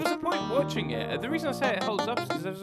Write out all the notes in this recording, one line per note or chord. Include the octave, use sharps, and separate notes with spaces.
D#4 F4
D#4
G3
D#2
D#3
D#2
A#3
A#1
A#1
A#1
G3 G#3
A#1 C4
G#2 D4
C3 F4
F4
D#3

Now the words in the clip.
was a point watching it. The reason I say it holds up is because there was